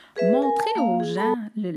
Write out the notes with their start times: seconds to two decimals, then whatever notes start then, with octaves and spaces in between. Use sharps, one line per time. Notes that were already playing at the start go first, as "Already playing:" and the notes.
0.16 G#4 B4 E5
0.42 A#4 G#5
0.59 A5
0.75 A#3 F5
1.00 G#4
1.17 G3 A4 A5 B5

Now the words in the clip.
montrez aux gens